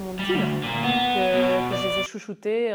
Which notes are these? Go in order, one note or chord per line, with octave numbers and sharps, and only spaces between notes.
G3
D2
A#2
B3
B2
D5